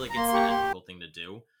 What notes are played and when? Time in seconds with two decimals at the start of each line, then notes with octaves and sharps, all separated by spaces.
0.10 A#5
0.17 A#3 C6
0.29 C6
0.33 G4 C#6
0.49 G4 C6